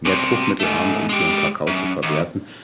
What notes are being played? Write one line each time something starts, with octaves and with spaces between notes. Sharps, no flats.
C2 C3
G#2 A3
G#3 G4
F#2
D#2